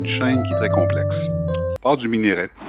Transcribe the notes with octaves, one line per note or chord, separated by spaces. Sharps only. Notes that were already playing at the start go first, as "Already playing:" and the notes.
Already playing: A2 C4 A4
C4
F5
G2 E5
E3 D5
G2 D5
D3
E3
F2
F2 C5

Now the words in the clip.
une chaîne qui est très complexe. On parle du minerai,